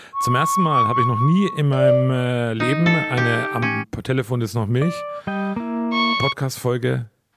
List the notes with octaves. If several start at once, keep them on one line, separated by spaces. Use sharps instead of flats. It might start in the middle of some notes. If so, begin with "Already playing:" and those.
C#6
D5
D#4
A4
G4
C#4
D5
G3 D#5 G5
A#3 E4
C#6